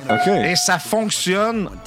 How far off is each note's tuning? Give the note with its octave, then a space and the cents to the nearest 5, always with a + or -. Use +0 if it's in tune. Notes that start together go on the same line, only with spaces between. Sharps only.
F#5 -45